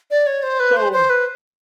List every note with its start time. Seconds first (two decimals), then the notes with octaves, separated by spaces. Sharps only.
0.11 D5
0.27 C#5
0.43 C5
0.60 B4
0.77 C5
0.92 C5
1.10 B4